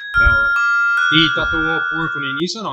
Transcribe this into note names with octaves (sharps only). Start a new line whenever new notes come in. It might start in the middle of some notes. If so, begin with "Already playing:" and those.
Already playing: G#6
F6
D6
F#6